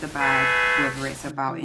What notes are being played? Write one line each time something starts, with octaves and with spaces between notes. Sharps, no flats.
A3 G#4 B4